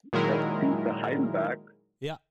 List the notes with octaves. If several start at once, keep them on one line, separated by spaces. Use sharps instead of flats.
A#2 D#3 F#3 G#3 E4 A#4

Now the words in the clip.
ich glaube, Dienstag Heidelberg. Ja.